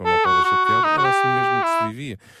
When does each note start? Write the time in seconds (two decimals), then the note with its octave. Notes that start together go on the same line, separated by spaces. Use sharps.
0.05 A4
0.25 F#4
0.44 F#4
0.65 F#4
0.84 D#4
0.98 F#4
1.04 G4
1.63 E4